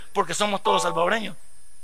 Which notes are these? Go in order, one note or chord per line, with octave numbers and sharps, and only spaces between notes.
B4 D5 G5 A5 C#6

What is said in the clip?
porque somos todos salvadoreños.